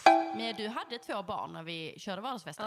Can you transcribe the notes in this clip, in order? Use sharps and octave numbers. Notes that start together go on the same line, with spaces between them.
E4 G5 G#5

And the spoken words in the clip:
Mia, du hade två barn när vi körde Vardagsfesten.